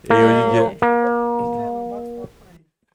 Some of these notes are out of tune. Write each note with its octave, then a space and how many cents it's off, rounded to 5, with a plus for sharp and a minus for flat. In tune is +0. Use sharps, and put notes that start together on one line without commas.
A#3 -30
A#3 +30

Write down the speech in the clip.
E hoje em É. dia. Eu eu bato foto pra ele.